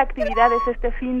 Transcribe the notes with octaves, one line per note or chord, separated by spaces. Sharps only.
D#5
D5
G5
C#6